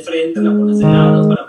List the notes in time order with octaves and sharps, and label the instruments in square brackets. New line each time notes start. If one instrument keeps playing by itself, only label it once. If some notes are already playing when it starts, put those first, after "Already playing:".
[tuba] G#3
[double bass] D#3